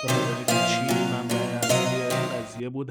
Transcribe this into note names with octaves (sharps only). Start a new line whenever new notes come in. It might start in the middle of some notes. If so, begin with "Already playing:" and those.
Already playing: D#5
C3 D#3 F#3
A#2 F3 F5
A#2 F#3
A#2 F#3
F5
C3 F#3 D#5
C3 D#3 F#3